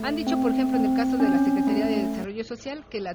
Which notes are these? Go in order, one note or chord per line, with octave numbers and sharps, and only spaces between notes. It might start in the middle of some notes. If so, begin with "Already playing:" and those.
Already playing: A3
C4
C4
C#4
A3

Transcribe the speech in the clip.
Han dicho, por ejemplo, en el caso de la Secretaría de Desarrollo Social, que la